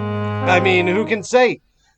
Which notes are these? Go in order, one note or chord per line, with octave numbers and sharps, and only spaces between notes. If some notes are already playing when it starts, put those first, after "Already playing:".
Already playing: G#2 G#3 A#3
C4
D#4